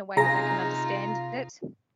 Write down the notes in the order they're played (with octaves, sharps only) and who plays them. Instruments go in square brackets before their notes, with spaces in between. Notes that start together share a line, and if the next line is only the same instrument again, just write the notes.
[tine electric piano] C3 [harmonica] D#4 F4 [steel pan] G#4 [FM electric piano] A#5 A#6